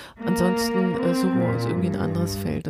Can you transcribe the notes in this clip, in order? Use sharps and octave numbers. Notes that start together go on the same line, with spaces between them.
A#3
C4
A#2
G2